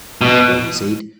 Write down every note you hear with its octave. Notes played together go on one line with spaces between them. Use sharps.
B2